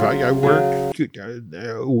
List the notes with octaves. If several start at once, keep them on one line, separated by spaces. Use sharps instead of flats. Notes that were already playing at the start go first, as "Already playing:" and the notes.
Already playing: C#3 F#3 F4
C#3 F#3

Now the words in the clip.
I, I work uh,